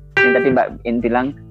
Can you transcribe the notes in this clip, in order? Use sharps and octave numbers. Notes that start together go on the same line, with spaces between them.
G4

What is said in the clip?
yang tadi mbak In bilang